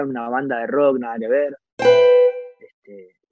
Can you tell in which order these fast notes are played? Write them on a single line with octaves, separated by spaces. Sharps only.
C5 G5 B4